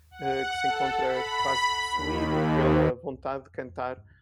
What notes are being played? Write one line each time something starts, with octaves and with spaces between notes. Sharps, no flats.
F#5
A4
B5
D#2